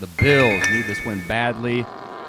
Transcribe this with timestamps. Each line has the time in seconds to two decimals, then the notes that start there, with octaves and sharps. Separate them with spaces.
0.19 C7
0.29 A6
0.40 D#7
0.51 C#7
0.61 A6